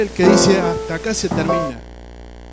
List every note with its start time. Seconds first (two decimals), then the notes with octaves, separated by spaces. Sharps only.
0.23 F3 A3 C4 G4 B4 C#5
0.62 A4
1.31 C2
1.48 C5 E5 C#6